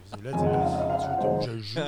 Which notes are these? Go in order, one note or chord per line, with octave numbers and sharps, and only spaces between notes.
F2 C#3 G#3 D#4 G#5
F#5
F5
D#5
F5
F#5
F#2 D#3 G#3 D#4 C5